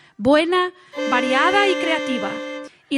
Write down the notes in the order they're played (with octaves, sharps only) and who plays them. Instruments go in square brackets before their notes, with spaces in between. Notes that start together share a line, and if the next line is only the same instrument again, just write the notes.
[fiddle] D4 C5